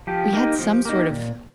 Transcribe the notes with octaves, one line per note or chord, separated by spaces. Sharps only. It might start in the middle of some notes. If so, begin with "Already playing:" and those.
F3 G4
A#3 D#4
F3
A#3 D#4
A#2